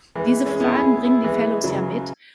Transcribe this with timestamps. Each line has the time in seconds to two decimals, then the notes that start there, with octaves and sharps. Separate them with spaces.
0.15 E3 G#3
0.45 G#3 C#4
0.60 B3 E4
0.75 E4 G#4
1.05 B3 E4
1.24 E3 G#3
1.64 C#3 F#3